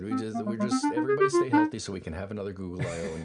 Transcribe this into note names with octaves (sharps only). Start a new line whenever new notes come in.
C4
A#3
G#3
G#3
C4
D4
D#4
G#4
G4
F4
D4
D#4